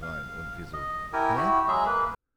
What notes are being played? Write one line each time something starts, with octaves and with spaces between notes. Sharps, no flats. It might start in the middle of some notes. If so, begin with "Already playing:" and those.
F5
D#5
E4 G4 A#4 G#5
E4 F#4 G4
F#3 G#3 G#4 E5
A#3 B4